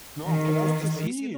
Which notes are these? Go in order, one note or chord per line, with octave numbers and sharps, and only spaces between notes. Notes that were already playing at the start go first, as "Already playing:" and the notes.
D#3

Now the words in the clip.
No, claro pues que sí.